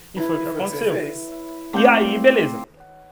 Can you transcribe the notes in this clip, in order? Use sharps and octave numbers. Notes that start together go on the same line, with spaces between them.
E4 B4
A3 A#3 C4 G6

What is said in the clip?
E foi o que foi que aconteceu. fez. E aí, beleza.